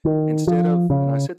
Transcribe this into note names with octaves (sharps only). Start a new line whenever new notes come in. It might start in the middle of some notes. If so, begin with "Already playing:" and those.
D#3
F3
C#3